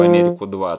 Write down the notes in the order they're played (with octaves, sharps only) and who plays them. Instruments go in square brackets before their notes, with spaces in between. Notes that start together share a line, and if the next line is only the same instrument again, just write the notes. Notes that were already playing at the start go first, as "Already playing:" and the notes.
Already playing: [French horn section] F3 F4